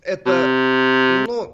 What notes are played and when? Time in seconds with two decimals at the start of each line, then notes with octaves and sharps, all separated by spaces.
0.27 C3